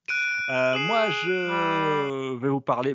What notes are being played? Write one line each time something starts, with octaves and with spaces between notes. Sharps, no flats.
F#6 D7 D#7
G#4 C7 E7 F#7
G3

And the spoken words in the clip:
Euh, moi, je vais vous parler.